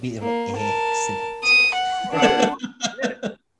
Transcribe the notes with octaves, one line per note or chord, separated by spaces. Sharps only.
A#3
A#4 A5
D#6
F#5
D4 F#5